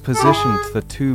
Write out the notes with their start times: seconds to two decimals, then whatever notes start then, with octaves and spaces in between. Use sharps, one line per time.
0.14 A4
0.19 G4
0.25 E4
0.30 G#4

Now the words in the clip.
positioned the two